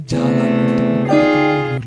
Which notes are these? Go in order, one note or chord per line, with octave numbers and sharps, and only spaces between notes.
E2 C3 A3
D#4 F4 G#4 D5 G5